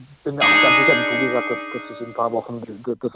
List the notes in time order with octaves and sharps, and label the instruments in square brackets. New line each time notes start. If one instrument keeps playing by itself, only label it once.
[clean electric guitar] D4 D#4 G#4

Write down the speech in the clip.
bin mir auch ganz sicher, wie Tobi sagt, dass, dass ich in ein paar Wochen das